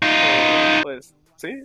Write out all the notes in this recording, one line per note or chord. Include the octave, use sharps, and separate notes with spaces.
D#4 F4